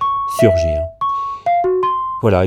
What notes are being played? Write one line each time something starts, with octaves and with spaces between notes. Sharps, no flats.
C#6
E5
C#6
F5
F#4
C6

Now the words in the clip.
surgir. Voilà,